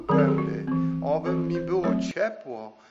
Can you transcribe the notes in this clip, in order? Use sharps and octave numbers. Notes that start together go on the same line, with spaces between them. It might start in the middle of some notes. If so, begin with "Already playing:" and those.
D#3 F#3 C4 G#4
A4
G#4
F#4
E3 C4
E3 C4 A4
C5
F#3 A3 C4 C#5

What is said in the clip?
pełny, obym mi było ciepło,